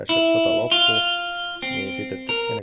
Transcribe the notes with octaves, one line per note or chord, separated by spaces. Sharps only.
E4
F4
C4
A#4